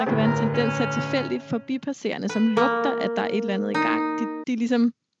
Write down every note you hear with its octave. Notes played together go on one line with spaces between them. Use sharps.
G1 A2
A#4
C#4
B4
A#3
D#4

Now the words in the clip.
der kan være en tendens til at tilfældigt forbipasserende, som lugter, at der er et eller andet i gang. De, de ligesom